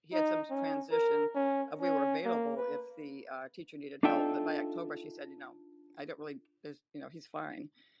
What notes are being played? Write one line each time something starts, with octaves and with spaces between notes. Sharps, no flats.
D#4
C#4
A#4
C#4
C#4
A#3
B4
D4 D#4 F4 A4 E5 G5